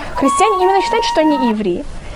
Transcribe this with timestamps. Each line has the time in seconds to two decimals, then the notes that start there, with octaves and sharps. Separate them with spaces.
0.15 B5
0.24 C#6
0.60 A#5